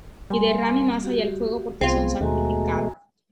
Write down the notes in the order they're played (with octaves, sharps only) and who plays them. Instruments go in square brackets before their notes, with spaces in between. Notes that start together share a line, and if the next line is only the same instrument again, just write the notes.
[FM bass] G3 [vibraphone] A#4 G#5 C6
[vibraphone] F#4 G4
[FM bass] C2 [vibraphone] G#3 B3 G#4 [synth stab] C4 F4
[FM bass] D#2 [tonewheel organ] B2 G#3 A3 [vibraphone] F#4 G#5 A#5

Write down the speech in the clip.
y derrame más allá el fuego porque son santificados.